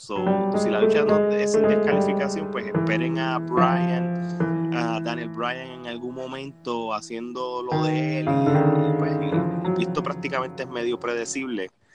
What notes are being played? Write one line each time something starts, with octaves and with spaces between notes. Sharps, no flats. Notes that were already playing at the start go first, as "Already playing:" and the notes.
F#3
G3
G#3
A3
G#3
A3
G#3
G3
E3
F3
E3
D#3
C#3
D3
D#3
E3
F3
F#3